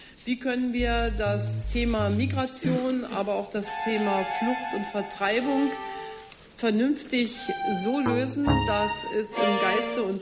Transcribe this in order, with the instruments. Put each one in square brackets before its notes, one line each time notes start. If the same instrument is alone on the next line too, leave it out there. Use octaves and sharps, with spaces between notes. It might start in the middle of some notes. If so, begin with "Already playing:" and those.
[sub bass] G#1
A2
G#1
G2
E3
[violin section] F5 F#5 G#5 A5
G4 A4
G5
[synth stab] A2
[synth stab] D2 G#2 C#3 [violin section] A#5
[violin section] A#3 D5